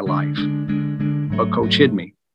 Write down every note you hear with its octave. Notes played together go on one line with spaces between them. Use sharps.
D3 G#3 D4
D3 G#3 D4
D3 G#3 D4
D3 G#3 D4
G#2 F#3 A3
G#2 F#3 A3